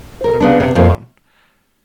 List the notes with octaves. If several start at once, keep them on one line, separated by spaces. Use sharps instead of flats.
A#4
C#3 B3 D4
C3
F2 F3 A#3